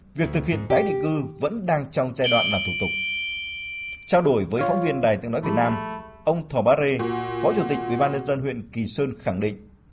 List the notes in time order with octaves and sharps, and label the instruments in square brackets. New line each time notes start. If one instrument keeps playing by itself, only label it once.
[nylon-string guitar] D2
G#2
G4
[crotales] D7 F#7 G7
[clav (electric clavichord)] F4 C#5 F5
[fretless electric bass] F3 G3 [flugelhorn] A3 [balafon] E4 G4 G#4 [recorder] B5
[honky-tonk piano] A#2 [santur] F#4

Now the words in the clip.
việc thực hiện tái định cư vẫn đang trong giai đoạn làm thủ tục. Trao đổi với phóng viên Đài Tiếng Nói Việt Nam, ông Thỏ Bá Rê, Phó Chủ tịch Ủy ban nhân dân huyện Kỳ Sơn khẳng định,